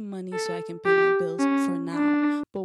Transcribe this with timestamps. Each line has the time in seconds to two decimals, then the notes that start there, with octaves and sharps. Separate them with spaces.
0.33 A4
0.86 G4
1.39 C#4
1.94 D4